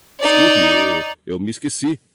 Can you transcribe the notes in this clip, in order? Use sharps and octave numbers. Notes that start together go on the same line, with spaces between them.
D#4 D5